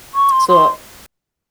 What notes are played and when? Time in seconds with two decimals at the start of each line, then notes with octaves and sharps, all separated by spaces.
0.15 C#6
0.31 C6
0.49 C6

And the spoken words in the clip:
så